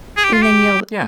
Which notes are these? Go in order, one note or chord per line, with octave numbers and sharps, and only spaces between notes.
G#4
G4
F4
G4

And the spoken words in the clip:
and then you'll yeah.